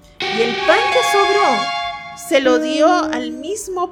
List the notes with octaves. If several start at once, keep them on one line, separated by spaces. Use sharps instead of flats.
F#4 G4
G#5 C#6
F5
D#4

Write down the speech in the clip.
Y el pan que sobró se lo dio al mismo